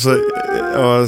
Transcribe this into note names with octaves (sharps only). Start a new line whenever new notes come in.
G#4
F#5
G4
F4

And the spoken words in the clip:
så, ja,